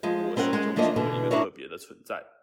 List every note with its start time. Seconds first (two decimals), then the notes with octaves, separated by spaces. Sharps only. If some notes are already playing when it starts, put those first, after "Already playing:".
0.03 F3 G#3
0.36 G3 C4 C#4 A#4 F#5
0.53 G#3
0.76 E3 F3 A#3 D4 D#5
0.96 B2 D3 E3
1.31 D4 E4 F#4 A#4 C#5